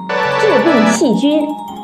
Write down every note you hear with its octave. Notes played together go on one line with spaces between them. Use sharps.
A4 B4 C#5 D5 F#5 A5
B3 D4 D5 E5 G#5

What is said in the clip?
致病细菌。